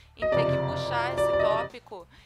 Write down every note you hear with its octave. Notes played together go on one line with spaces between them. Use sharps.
D#5
F#1 F2 C3 D5
D5
D5
D#5